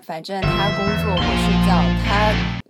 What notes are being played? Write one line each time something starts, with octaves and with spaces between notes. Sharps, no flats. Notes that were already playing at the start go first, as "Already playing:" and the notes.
G1 F3 E5
E2
A#1 A#2 F3 C6
F2 A3